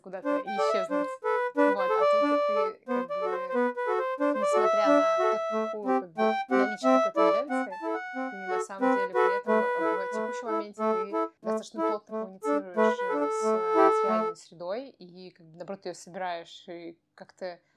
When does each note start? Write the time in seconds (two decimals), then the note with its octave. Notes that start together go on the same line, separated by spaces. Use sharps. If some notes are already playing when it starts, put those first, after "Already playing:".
0.25 D4 C5
0.47 G5
0.58 A4 D5
0.69 E5
0.90 D4 C5
1.24 A4 B4
1.57 D4 B4
1.79 C5
1.90 A4
2.01 D5
2.23 D4
2.56 A4
2.88 B3 C5
3.10 D5
3.22 F#4 A4
3.32 C5
3.49 C5
3.54 B3 B4
3.76 B4
3.87 F#4 A4
3.99 C5
4.20 D4 C5
4.34 C5
4.42 D5
4.53 F#4 A4
4.64 E5
4.87 D4
5.19 F#4 A4
5.52 A3
5.85 C4 G4
6.18 A3 G5
6.51 C4 G4 F#5
6.84 C4 E5
7.17 E4 A4 D5
7.49 C4 F#5
7.72 A5
7.82 E4 A4
7.94 F#5
8.16 C4
8.48 F#4 A4
8.81 C4 B4
9.14 F#4 A4 B4
9.47 A3 B4
9.80 E4 A4
10.13 A3
10.47 E4 A4
10.79 A3 A4
11.12 E4 A4
11.45 A3
11.78 E4 A4
12.11 A3
12.44 D4 A4
12.77 A3 B4
12.98 B4
13.09 A4
13.14 D4
13.21 A4
13.43 A3
13.75 E4 G4
14.08 A3